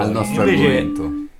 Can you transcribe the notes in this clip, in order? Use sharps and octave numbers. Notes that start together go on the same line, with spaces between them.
G#3
C4
C#4
G#3
D4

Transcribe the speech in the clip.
Al nostro Invece, argomento.